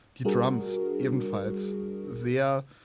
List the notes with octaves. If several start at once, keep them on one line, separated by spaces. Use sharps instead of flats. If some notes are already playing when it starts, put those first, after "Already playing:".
G3 D4 F#4 G#4 A#4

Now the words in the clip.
Die Drums ebenfalls sehr